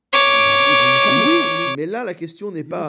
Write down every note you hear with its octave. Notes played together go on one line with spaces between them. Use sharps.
C#5 D6